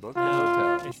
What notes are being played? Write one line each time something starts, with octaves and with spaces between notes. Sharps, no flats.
F4